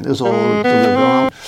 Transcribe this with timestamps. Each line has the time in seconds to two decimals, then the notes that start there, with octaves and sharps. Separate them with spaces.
0.24 G3
0.31 G#3
0.64 B3
0.96 C4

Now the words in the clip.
那个时候，这个刚刚